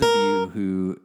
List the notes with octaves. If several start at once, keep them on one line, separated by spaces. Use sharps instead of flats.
A#4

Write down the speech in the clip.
of you who